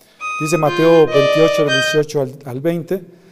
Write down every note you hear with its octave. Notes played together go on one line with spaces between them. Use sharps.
D#6
F4 G6
D5 D#5
D#5 G6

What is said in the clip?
Dice Mateo 28, del 18 al, 20,